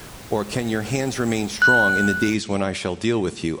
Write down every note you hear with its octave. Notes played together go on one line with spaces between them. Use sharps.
F#6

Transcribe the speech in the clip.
or can your hands remain strong in the days when I shall deal with you?